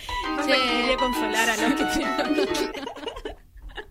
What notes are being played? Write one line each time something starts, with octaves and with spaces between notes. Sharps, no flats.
B5
D#4 G4 C6
D#6
E6
D#4 G4 D#6
C6
B5
A3 D#4 F#4 A4
A3 D#4 F#4 A4 A5
F#5
A3 D#4 F#4 A4 E5
D#5
A3 D#4 F#4 A4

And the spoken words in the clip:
Pasa que quería consolar a los que tienen familia.